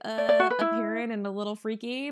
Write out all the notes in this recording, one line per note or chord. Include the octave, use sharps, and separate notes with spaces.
D5
D5
F#4
B4
E4